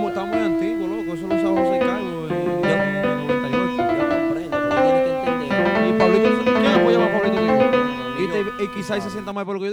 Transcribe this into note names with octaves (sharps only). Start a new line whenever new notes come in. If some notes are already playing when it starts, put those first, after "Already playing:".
Already playing: F4
E4
E4
C4
B3
F3
F3
G3
G3
B3
B3
B3
F4
E4
D4
E4
D4
D4
C4
B3
G3
F3
G3
A3
A3
B3
B3
A3
G3
F3
G3
A3
A3
C4
B3
B3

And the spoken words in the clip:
Muy, está muy antiguo, loco. Eso lo usaba José Caibo en, Yo- en el 98. Yo comprendo, porque tú tienes que entender. Y Pablito, ¿tú sabes- ¿quién apoyaba a Pablito que yo? No, no, no, ni Y, yo, y quizás se sienta mal por lo que yo